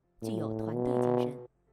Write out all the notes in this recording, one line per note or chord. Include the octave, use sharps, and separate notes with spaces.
A2
B2